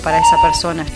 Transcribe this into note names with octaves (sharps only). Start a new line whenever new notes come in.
A5
A#5
A#5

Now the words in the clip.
para esa persona,